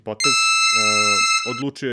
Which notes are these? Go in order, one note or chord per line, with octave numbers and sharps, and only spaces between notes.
E6 C7